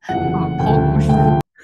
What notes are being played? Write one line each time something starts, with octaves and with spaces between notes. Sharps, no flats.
F#1 F2 C#3 E3 G3 F#5
D2 C#3 F3 A3 G5
D2 C#3 F3 A3 G5